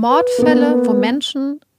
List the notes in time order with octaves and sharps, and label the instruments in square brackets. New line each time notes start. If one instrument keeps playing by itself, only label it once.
[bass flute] B4
[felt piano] A#3 B3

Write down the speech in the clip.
Mordfälle, wo Menschen